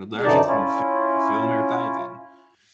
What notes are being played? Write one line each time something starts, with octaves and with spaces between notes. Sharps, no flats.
F#2 D3 E3 D#4 D5 A5
C#4 E4 F4